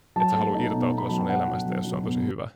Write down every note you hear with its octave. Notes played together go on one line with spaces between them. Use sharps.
F#3 A5
A3
D#4
B2
B2
B5
F#3 A5
G5
D#4 F#5
F#3
F#3
F#3
B2